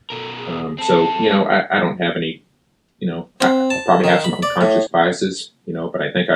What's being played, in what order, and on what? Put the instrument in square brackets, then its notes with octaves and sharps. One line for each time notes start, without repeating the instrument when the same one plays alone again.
[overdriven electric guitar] B2 A#4 [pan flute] A4
[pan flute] G#4
[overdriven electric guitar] C4 A4 [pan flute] A5
[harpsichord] C4
A5
D#3
B5
D5
A2